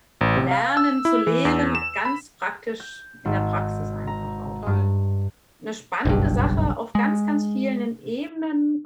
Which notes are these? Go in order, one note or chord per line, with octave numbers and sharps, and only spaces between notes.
A1
C3
F5
E6
E4
E3
E2
E7
B5
G6
G#1
A#5
G2
F#1 B1 G2
G#3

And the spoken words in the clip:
lernen zu lehren, ganz praktisch in der Praxis einfach auch. Toll. Eine spannende Sache auf ganz, ganz vielen Ebenen.